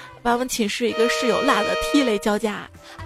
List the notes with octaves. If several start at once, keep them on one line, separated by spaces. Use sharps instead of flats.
A#4 D#5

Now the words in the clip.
把我们寝室一个室友辣的涕泪交加。